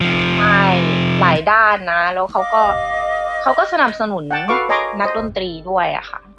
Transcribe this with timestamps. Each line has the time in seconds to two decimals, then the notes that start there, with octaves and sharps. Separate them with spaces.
0.01 C3 F3
2.36 D#5 F5 D6
4.31 F#5 G5 A5
4.48 F#4 A4 B4 F5 C#6 D6
4.69 C#5 D#5 G#5 A#5 C6 D6
5.04 C5 D#5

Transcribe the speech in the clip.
ใช่หลายด้านนะ แล้วเขาก็เขาก็สนับสนุนนักดนตรีด้วยอะค่ะ